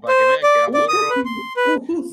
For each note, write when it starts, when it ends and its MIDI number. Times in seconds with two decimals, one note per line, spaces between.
0.08 0.34 72
0.43 0.65 74
0.74 0.85 74
0.88 1.10 87
1.10 1.20 71
1.25 1.53 84
1.57 1.74 71